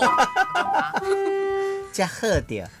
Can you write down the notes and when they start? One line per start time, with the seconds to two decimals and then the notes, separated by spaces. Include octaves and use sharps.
0.06 B5 D#6
0.65 G5
1.01 G4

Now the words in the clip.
”我就加贺点。